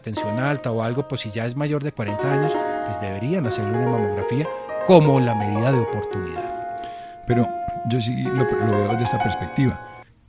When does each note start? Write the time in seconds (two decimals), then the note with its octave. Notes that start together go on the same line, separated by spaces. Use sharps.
0.17 D#4
2.08 D#4
2.19 F#4
2.31 G#4
2.43 F4
2.54 D#4
3.44 F#4
3.50 F4
3.62 F#4
3.74 G#4
3.86 A#4
3.98 G#4
4.22 A#4
4.45 C5
4.69 D#5
4.81 C5
4.93 A#4
5.05 A#4
5.16 G#5
5.29 G#5
5.40 F#5
5.55 C#5
5.72 A#4
5.88 G#4
6.11 F#4
6.36 F4
7.31 F4
8.25 F#4
8.38 G#4
8.49 F#4
8.60 F4
8.73 C5
8.89 F#5
9.05 G#5
9.20 F#5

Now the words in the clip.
tensión alta o algo, pues si ya es mayor de 40 años, pues deberían hacerle una mamografía como la medida de oportunidad. Pero yo sí lo, lo veo desde esta perspectiva.